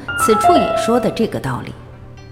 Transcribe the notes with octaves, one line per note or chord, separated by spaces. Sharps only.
F6
E6
G#5
F5
E5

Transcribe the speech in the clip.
此处也说的这个道理。